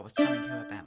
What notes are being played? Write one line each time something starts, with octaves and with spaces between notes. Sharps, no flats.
D4 D5 E5 G6